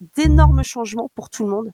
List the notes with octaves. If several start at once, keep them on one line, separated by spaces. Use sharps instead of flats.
C#2